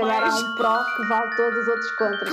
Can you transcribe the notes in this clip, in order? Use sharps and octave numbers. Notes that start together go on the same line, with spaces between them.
C#6
F6
F#7
D#6
F#6
D7
A#6
A6
F6
F#6
G6
G7